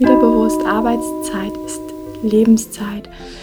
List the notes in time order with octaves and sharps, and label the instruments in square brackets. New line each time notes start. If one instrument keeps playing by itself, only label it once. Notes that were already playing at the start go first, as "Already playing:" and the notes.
[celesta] D#4 F#4 D#5 B5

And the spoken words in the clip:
wieder bewusst, Arbeitszeit ist Lebenszeit.